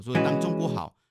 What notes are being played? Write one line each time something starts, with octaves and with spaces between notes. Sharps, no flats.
E3 G#3 C#4 F#4 B4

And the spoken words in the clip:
所以当中国好。